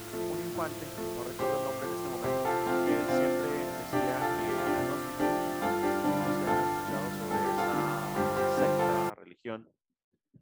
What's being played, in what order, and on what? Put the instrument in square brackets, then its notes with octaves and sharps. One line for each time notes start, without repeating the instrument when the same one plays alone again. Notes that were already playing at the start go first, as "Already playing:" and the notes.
Already playing: [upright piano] A2 A3 F4
F3 A3
A2
F3 A3
A2 G4 C5
F3 A3
C3 G4 C5
F4 A4
F3 A3 C4 F4
D4
C3 C4 F4
F3 A3
C3 D4 G4
F4 A4
F3 A3
G4
F4
D4 G4
C3
F3 A3 D4 G4
G2 F4 A4
D4 G4
D3 G3 D4
F4
D4
G2 F4 A4
D3 G3
G2 A4
G4
F4 A4
D3 G3
G2 G4 C5
G4 C5
D3 G3 G4 C5
F4 A4